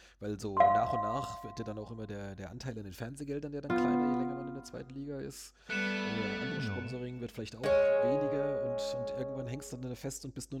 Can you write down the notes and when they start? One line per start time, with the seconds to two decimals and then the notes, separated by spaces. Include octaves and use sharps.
0.57 F5 C6
3.70 B3 F4
5.70 G3 A3 B3 F#6 C#7 E7
7.64 G#3 C#4